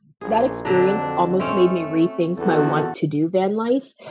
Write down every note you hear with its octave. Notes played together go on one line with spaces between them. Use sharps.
A#1 G#4
F2 D3 F#3 D4
A3 C4 C#4 C#5
E2 F#4 A4